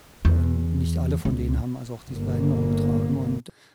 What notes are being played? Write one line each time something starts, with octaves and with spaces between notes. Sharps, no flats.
E2
C#2
G1 A#3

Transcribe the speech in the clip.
Und nicht alle von denen haben also auch die Veränderung getragen. Und